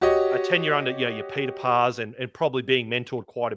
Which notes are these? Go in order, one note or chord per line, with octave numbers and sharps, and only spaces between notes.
F#4 G4 C#5 D#5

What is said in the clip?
a tenure under you know your Peter Parrs and and probably being mentored quite a